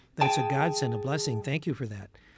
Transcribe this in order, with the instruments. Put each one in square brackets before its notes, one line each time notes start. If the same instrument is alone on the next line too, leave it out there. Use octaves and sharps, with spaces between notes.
[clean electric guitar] G#4 G5 A5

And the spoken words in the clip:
that's a godsend, a blessing. Thank you for that.